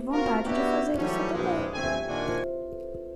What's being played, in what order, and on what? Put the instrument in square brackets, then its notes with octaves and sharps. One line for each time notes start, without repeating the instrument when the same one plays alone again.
[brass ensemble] C4 F4 F#4 A#4
B3 D4 E4 F#4 G4
E3 F#3 G3 A3 C#4
A#1 G2 G#3
G1 F2 A3 C4 G#5
A#2 D#3 D4 F4 F#4 G#5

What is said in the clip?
vontade de fazer isso também.